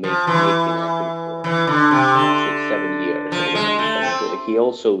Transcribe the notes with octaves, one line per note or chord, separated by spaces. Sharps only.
F3
E3
E3
D3
C3
D3
F3
G#3
A3
C4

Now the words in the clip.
make, making i think for six seven years already and uh, he also